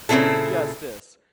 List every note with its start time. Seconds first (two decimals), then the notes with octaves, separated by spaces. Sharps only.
0.09 A#2 C#3 A3 C4 E4 A4